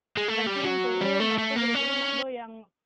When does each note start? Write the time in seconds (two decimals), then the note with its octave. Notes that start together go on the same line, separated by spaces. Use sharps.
0.17 G#3
0.28 A3
0.46 G3
0.64 F#3
1.01 G3
1.20 A3
1.38 A3
1.56 A#3
1.75 C#4